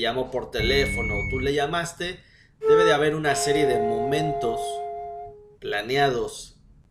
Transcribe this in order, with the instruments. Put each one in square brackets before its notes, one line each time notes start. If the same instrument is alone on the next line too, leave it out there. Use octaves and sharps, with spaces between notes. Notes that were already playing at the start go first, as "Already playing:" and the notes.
[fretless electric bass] D1 G1 G2 [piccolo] C#7
[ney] A4
[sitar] G#3 [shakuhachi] F5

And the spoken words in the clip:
llamó por teléfono, tú le llamaste, debe de haber una serie de momentos planeados